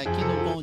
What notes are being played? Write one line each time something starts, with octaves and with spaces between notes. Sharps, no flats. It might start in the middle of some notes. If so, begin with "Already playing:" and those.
F2 G#4
C3 A4
F3